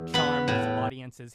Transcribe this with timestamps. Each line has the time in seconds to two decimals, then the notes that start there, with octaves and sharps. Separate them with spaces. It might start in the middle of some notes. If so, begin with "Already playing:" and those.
Already playing: E2
0.14 B3 B5
0.48 A2